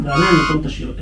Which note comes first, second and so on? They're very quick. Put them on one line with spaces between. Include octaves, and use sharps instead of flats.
F6 C#6 D#6 F#6 C6